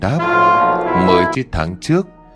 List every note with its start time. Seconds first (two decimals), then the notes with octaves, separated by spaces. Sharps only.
0.18 B1 A2 F3 F4
0.52 B1 A#2 F3
0.85 B1 B2 E4